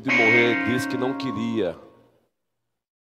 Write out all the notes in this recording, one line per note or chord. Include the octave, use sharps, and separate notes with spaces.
C#4 D#4 F4 C5 C#5